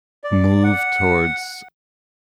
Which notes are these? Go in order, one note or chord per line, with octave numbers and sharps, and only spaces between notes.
D5
F#5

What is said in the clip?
move towards